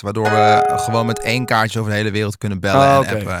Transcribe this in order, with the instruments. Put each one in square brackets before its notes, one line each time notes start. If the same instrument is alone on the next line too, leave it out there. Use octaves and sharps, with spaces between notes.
[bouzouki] G#4 D#5 F#5